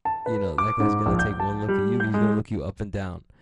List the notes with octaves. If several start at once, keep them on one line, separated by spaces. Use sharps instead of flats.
A5
B4
D6
G#2
A#1
G6
A5
G3
G6
G#3